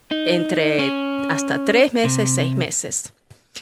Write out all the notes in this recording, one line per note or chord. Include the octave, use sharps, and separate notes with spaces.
D#4
C#4
C3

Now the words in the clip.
entre hasta tres meses, seis meses.